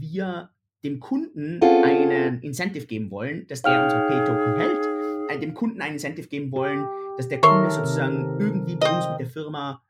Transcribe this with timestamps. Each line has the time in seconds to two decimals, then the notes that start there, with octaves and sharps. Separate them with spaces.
1.61 C4 C#4 F4 G#4 A4 F#5
3.64 D#4 G#4 C#5 F5 G5 F6 F7
6.56 G4
7.43 D#3 A4 A#4 C#5 E5 C6
7.84 C3
8.81 C4 D#5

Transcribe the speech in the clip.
wir dem Kunden einen Incentive geben wollen, dass der unsere Pay-Token hält, äh, dem Kunden einen Incentive geben wollen, dass der Kunde sozusagen irgendwie bei uns mit der Firma